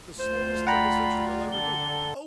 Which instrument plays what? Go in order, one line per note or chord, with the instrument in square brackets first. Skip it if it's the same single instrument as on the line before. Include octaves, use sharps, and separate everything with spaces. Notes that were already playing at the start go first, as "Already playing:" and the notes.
[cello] D2 F4 [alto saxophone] C5
[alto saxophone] D5 [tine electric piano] F#5 G5 A#5 [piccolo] B5
[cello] D3 A4 [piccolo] G7